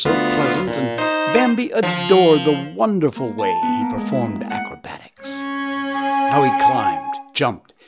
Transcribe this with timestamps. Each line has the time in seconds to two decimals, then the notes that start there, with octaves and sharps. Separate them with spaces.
0.05 D2 B3 F4
0.68 A#2
0.98 D#4 C5
1.83 F3
3.16 A#3
3.38 A5
3.62 B3
3.81 A#3
3.98 G#3
4.11 E4
4.50 F#5
5.23 C#4
5.93 G#5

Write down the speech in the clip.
so pleasant, and Bambi adored the wonderful way he performed acrobatics. How he climbed, jumped,